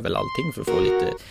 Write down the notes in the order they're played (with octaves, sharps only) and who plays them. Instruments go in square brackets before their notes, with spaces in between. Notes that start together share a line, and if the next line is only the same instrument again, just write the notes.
[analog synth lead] C6
[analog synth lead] F#4 [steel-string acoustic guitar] A#4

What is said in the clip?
väl allting för att få lite